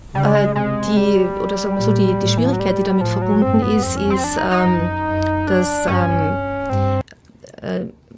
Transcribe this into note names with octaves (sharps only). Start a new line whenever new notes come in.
C#3 G3
G#3
C3 G#3
G3
A#2
A2
E3
F3
F#3
G3
A2 F3
F#3
G2 C4
B3
F2 C4
C#4
C4
D4
D#4
D#4
F#2
F#2
D4
G2 C#4
G2 C4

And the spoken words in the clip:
äh, die, oder sagen wir so, die, die Schwierigkeit, die damit verbunden ist, ist, ähm, dass ähm, äh,